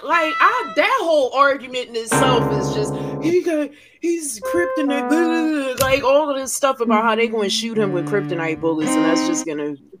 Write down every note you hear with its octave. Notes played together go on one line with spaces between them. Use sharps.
E5 E6
C#2 D3 C4 A#4 C5
C5
B3
A3
D3
C4 D#4